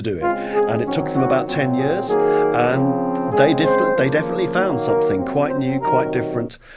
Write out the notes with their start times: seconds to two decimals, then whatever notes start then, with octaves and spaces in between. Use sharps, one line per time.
0.21 C#3 G#3 C4 F4
0.52 G#4
0.83 D#3 F#3 C4 C#4
1.14 F#4
1.45 A#2 F#3 C4
1.77 G#4
2.07 D#3 F#3 A#3 G#4
2.70 C#3 F3 C4
3.31 C#3 G#3 C4 G#4
3.63 C5
3.94 C#3 F3 A#3
4.55 D#3 F#3 A#3
4.87 A#4
5.18 C3 F#3 C4
5.49 C5
5.80 C3 D#3 F#3 A#4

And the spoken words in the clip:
do it, and it took them about ten years, and they def- they definitely found something quite new, quite different.